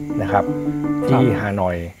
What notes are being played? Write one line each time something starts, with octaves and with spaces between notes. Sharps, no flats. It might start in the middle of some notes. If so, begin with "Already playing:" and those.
Already playing: D3
D4
B3
D3
D3
D4
B3
D3